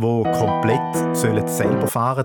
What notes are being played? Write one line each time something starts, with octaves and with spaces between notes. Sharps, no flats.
E3 B3 D#5 F#5
G5 B5
F#5 A5
E3 B3
A2 G3 C4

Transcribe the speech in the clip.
wo komplett sollen selber fahren.